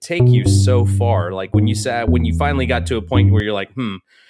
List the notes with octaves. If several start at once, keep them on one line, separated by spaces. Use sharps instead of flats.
B2
G2
G#2
E2
G2